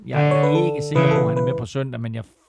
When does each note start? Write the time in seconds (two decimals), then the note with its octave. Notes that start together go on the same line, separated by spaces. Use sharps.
0.14 D3
0.31 C#5
0.43 B4
0.55 A4
0.95 C#3 E3 B4
1.11 A4
1.15 B4
1.36 B4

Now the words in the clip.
Jeg er ikke sikker på, at han er med på søndag, men jeg